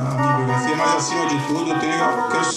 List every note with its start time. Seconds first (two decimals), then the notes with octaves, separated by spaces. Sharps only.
0.17 D4 A#5
0.29 A#5
0.33 B3
0.48 B3 A#5
0.64 B3 A#5
0.78 D4 B5
0.94 F#4
1.09 F#4 A#5
1.24 B3
1.39 D4
1.54 B3
1.69 F#4 G5
1.84 F#4 G5
2.00 B3 A#4
2.15 B3 A#4
2.30 F#4 A#4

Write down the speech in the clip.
a minha biografia, mas acima de tudo eu tenho que